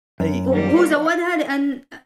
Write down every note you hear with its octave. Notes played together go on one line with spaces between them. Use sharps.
F#2
G3 A#3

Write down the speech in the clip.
اي هو هو زودها لأن